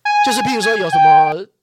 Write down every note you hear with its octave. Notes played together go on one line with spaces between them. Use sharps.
G#5
G#5
G5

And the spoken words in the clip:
就是譬如说有什么